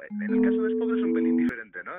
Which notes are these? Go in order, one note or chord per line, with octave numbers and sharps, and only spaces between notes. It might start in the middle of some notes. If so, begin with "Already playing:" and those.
G#3
B3 A4
B3
B3
B3
E4
B3